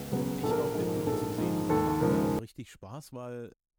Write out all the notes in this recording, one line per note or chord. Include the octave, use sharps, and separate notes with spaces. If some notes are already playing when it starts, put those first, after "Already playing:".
Already playing: C#2 B3
C#3 F#3 B3
A#1 A4
A#4
A4
G#2 F3
A#1 A4
G#2 F3
D#2 A4
C#3 F3 G#3 A#4